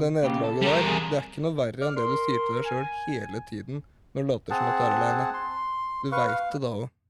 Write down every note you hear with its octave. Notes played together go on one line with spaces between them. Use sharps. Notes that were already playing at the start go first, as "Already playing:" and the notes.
A#2 C#3 G4
A4
G3 A#4
E2 C3 G#4
D5 F6
A#4 C6
G#5
C4 G#4 F#5 A5
C6
B4 F5 C#6
F5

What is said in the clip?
det nederlaget der, det er ikke noe verre enn det du sier til deg sjøl hele tiden når du later som at du er aleine. Du veit det da òg.